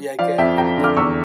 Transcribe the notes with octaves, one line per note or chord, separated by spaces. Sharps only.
F3 D5 F5
F2 E5 G5
F2 G5 A#5
D3
D6 F6
E2 C#6 E6